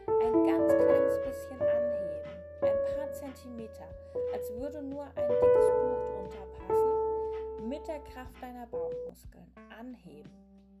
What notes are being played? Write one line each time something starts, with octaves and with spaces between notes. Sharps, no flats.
A4
E4
D5
C#5
B4
C#5
D5
C#5
B4
D5
B4
B4
A4
A4
A4
B4